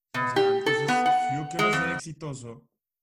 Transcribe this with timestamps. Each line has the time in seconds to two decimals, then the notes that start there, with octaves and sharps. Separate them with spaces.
0.14 B2
0.36 G4
0.66 A4
0.88 B3
1.06 F#5
1.59 G#3
1.73 F2